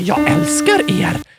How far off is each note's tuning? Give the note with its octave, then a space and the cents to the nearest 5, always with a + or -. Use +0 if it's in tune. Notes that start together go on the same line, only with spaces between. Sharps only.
D4 +25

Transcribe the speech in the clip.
Jag älskar er!